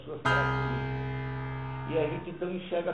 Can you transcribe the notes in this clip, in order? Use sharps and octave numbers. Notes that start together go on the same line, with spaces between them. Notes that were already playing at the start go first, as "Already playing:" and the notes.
C2 G#4 B5 D#6 F6 G6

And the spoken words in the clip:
suas características. E a gente então enxerga